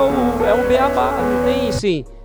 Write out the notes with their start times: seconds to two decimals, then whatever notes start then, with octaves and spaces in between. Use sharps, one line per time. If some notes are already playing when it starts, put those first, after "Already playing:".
Already playing: B1 C#4 A4
0.09 E2
0.40 A4
0.46 C#4 B4
0.64 C#5
0.74 E5
0.82 C#4 C#5
1.01 A4
1.19 E2 B4
1.43 C#5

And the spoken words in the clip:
o, é o beabá. Não tem, assim,